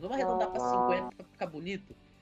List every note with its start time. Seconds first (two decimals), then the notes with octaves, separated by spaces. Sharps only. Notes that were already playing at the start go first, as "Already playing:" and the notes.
0.18 F#3
0.55 B2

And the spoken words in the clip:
Vamos arredondar pra 50 pra ficar bonito.